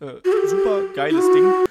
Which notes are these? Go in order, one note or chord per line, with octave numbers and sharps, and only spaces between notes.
F#4
A4
G4
E4
F#4